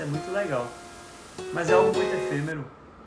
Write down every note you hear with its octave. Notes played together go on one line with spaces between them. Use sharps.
F4
F#4
D2 G#2 E4 F4 A4 A5
F#4 G#4 B4 C5 D#5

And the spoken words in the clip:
é muito legal. Mas é algo muito efêmero